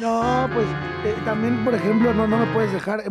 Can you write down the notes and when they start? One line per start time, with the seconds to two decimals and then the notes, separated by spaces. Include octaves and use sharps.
0.21 D2 F4 G4
0.51 D3 F3 F#4 G#4
0.81 F2 F#4 G#4
1.10 D3 F3
1.41 A2
1.70 E3
1.80 C5
1.91 B4
2.00 E2 G#4 A#4
2.31 C3 D#3 G#4 A#4
2.60 A4 B4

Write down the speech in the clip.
No, pues eh, también, por ejemplo, no, no me puedes dejar.